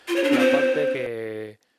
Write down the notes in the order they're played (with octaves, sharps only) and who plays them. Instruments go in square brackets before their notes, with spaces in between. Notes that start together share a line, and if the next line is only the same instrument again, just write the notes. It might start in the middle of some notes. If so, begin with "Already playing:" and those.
[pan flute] F4
C#5
D4
C4
C5